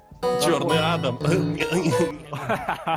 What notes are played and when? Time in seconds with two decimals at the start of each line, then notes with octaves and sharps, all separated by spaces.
0.23 F#3 B3
0.69 A1 F#4 B5 C#6
1.21 A1 D2
1.60 A#4
1.91 B4 C#5 A5